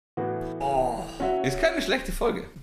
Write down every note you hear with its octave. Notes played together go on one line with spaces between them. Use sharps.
A2 E3 B3 F#4
F#3 C#4 F#4 C#5 E5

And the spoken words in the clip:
Oh, ist keine schlechte Folge.